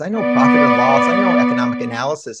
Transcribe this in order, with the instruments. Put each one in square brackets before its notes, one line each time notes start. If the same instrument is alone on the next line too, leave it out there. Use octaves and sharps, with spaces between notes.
[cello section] B3 D5